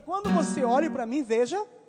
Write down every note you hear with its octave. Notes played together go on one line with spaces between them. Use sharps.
F#3 G3 A#3 F#4